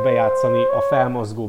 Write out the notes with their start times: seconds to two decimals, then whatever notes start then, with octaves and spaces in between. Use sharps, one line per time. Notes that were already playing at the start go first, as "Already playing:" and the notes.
Already playing: C5
0.69 C#5